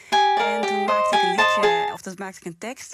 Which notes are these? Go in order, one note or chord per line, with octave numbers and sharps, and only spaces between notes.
G4 G#5
A#4 D5
G4
C5 D#5
G4 G#5
C5 D#5 A5
G#4 A5